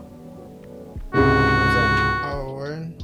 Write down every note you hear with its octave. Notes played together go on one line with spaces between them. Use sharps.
C#2 G#2 C3 F#4